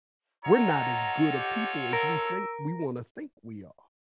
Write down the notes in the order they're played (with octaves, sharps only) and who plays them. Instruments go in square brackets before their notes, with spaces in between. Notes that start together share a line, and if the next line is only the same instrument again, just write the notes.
[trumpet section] F4 A4 C#5 [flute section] D#5 F#5 [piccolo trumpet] A#5
[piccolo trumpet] G4
[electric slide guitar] A#4 [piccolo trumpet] E6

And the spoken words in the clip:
we're not as good a people as we think we want to think we are.